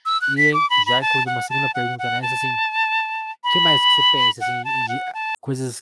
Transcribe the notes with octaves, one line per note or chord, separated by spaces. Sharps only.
E6
F#6
B6
D6
B5
B5
A5
F#5
A5
F#5
F#5
A5
B5
F#5
A5
F#5
A5